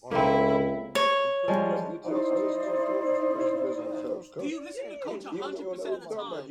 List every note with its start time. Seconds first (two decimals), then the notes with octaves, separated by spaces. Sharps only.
0.11 C#2 A#3 C4 E4 A4
0.95 C#5
1.48 F3 G3 G#3
2.04 D#4 E4 C5 D5